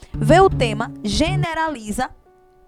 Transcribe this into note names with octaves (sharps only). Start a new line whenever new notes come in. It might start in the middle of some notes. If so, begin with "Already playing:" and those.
D3
D3
C#3
D3